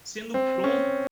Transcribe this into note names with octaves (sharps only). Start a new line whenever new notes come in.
C4
C#4